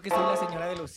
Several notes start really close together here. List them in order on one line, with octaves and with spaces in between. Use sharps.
F3 A3 G#4 C#4